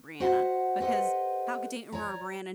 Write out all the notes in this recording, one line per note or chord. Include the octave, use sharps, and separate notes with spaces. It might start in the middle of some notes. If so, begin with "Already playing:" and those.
F#4 C5 D#5 E5 F#5
G4 A4 B4 C5 D#5 F#5
C#5 D5 A#5